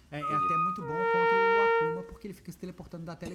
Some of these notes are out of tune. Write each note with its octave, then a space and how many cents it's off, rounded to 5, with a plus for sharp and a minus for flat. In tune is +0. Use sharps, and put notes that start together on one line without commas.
D#6 -5
A#4 -20